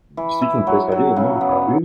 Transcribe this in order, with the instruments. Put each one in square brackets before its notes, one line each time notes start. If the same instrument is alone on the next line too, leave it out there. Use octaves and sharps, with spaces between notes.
[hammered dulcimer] E3
E4
F#3
F#3
C#3
B3